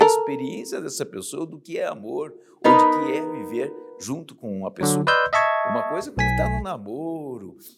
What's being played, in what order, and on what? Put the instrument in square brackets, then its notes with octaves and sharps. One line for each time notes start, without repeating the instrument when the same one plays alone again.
[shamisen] A4 A#4
[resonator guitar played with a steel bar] B3 D#4 A#4 B4
[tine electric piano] D3 F#3
B4 D5 D#5 C6 E6 G6
D#5 E5 A5 C#6 G#6
B1 G#5 B6